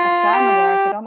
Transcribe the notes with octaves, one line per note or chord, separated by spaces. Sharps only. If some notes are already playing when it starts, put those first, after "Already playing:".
Already playing: F4
G4